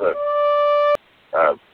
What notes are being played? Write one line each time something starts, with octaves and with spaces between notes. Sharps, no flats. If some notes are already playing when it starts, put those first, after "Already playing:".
D5